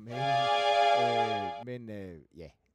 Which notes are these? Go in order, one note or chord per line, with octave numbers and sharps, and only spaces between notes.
G#4 D5 F5 G#5